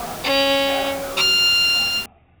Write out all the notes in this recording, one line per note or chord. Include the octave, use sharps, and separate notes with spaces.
C#4
F6